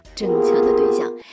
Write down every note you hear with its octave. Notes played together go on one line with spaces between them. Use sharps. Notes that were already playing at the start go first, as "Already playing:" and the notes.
A#3 B3 F4 G4 G#4 A#4